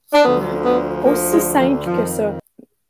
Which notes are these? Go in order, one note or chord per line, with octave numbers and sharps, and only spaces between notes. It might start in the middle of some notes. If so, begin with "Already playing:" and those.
D4
D2 D3 F3 B3
B3
D2 D3 F3 A#3
G#3
F3
F2 D#3 F3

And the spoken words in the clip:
Mm. Aussi simple que ça,